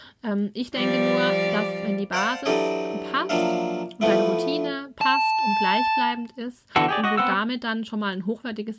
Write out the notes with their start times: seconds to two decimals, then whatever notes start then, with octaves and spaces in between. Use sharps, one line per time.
0.76 F3 G3 D5
2.13 C5 D5 F5 F#5 A5
2.45 E3 F#3 D4 G4 A4 D#5
3.29 F3 F#3 A#3 D4 E5 F5
4.01 E3 F3 A3 B3 E4
5.01 A5
6.76 D3 E3 B3 F#4 A4
6.88 G4 G#4 D5
7.04 F#4 D#5
7.17 B3 C4 F#5 E6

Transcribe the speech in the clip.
Ähm, ich denke nur, dass wenn die Basis passt, und deine Routine passt und gleichbleibend ist und du damit dann schon mal ein hochwertiges